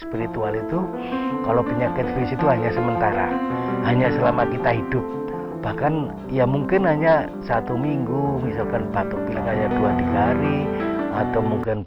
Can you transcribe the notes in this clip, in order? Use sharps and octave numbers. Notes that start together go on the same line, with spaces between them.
E4
F3
A3
E4
F3
B3
C4
D3
A3
D4
F3
B3
D4
F3
A3
F4
F3
B3
C4
B2
G3
D4
D3
A3
G4
F3
C4
A3
D3
F3
E3
A3
D4
C2
C3
G3
C4
D3
F3
D4
G3
B3
E4
E3
A3
D2
D3
G3
A2
G3
D4
C2
B2
B3
F2
E3
G3
G4
A3
E4
D4
B2
A3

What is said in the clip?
spiritual itu kalau penyakit fisik itu hanya sementara, hanya selama kita hidup. Bahkan ya mungkin hanya satu minggu, misalkan batuk pilek aja dua tiga hari, atau mungkin